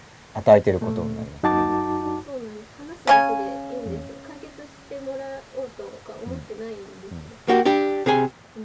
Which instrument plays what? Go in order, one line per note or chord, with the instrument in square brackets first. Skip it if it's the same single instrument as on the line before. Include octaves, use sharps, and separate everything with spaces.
[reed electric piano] A#2 A3
F#2 D#4 F#4 A5 D6 A6
[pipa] C#3 C#4 G#5
[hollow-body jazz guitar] A#3 F#4 G4
D4 G4
C3 G#4 G#5